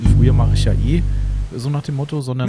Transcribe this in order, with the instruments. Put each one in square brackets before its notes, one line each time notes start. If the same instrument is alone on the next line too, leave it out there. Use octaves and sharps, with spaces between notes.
[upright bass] G1 C3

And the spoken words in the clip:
im Frühjahr mache ich ja eh so nach dem Motto, sondern.